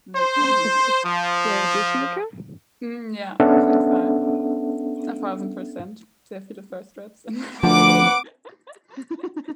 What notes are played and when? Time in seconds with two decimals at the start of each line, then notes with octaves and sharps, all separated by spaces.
0.14 C5
1.04 F3
3.40 B3 C#4 D4 A4 E5 F#5
7.63 D2 F3 B4 F#5 D6